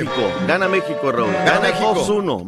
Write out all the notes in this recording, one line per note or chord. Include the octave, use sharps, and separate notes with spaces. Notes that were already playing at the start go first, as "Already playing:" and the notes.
B2 A#4
A3 D5
G#2 F3 F#3